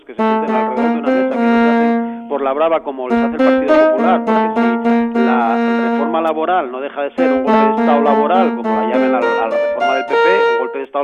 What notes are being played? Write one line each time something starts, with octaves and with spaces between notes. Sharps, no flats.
A3
A3
A#3
C4
A#3
A#3
C4
D#4
A#3
A3
A#3
A#3
A#3
A#3
C4
A3
A#3
A3
A#3
A3
C4
A#4
D5
F5
A#4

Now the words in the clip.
que se sienten alrededor de una mesa, que no se hacen por la brava como les hace el Partido Popular, porque si la reforma laboral no deja de ser un golpe de Estado laboral, como la llamen a la, reforma del PP, un golpe de Estado